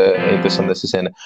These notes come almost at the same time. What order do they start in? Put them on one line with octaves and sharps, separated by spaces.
B3 F3 C4 G3